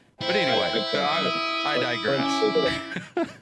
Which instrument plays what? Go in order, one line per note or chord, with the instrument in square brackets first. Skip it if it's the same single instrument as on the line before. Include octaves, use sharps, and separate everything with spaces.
[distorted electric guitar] E4 [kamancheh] C5 G5
[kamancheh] D#6
C#4 D6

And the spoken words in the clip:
But anyway, I can't so I. I digress.